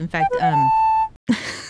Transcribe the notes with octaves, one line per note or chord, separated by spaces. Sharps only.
G5
B4
F#5
A5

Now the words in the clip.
In fact, um,